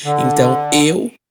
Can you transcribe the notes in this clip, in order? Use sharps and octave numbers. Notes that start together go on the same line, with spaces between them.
D3